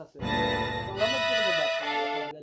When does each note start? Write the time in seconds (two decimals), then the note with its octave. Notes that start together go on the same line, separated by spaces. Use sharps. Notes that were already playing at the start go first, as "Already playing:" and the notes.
0.20 G1 D2 A#2 B4 A5 A#6
0.97 E5 B5 D#6 F#6 A6 A#6
1.82 D4 A4 F5